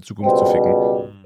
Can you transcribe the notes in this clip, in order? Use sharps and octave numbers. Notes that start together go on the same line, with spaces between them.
C#2 B2 G3 C4